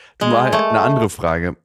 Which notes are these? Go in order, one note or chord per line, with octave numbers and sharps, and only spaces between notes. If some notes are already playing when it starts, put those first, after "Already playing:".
G#3
A3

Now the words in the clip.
Du mal eine andere Frage.